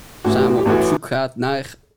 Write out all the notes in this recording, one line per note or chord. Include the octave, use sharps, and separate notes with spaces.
A1 A2 E3 F#4
G4
F#4
G4
A1 A2 E3 F#4